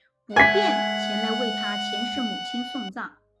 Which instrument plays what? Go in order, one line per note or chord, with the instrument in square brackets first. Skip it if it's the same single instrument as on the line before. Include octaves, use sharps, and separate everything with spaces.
[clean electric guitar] G#3 E5 [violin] F#5 [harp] G#5 [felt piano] G#6 B6